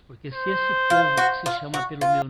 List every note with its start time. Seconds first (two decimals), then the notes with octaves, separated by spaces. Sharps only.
0.34 C5
0.90 F4
1.17 F#4
1.46 F4
1.74 F#4
2.01 F4